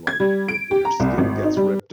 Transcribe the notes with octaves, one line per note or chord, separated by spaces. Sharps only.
G#6
G3
D7
G4
A#5
C2
G#1
D#4
G3